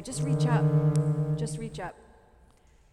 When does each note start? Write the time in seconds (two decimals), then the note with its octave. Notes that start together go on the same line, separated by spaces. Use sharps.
0.13 D3 D#3